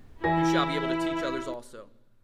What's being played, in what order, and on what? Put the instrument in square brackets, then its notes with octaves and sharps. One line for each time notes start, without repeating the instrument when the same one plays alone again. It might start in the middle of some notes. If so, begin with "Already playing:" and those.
[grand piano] E3 G#5 A#6 [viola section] E4